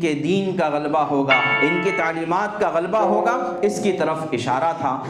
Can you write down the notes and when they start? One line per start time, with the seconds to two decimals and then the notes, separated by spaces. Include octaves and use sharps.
1.31 E4 A4 C#5 F5
2.99 F4 C5 C#5 F5 F#5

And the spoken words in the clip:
کے دین کا غلبہ ہو ہوگا۔ ان کی تعلیمات کا غلبہ ہوگا۔ اس کی طرف اشارہ تھا۔